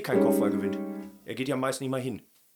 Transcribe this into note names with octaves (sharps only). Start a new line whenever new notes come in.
G3 G#3 C#4 D#4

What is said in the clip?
keinen Kopfball gewinnt. Er geht ja meist nicht mal hin.